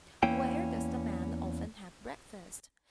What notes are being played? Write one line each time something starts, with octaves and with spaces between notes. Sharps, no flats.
E2 A#3 C#4 E4 G5